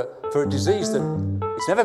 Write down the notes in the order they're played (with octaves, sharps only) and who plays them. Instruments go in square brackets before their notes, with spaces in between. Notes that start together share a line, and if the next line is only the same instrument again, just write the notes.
[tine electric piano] A4
G2
G5
A3
D#3
G2
A4
B5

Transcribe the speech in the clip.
a, for a disease that it's never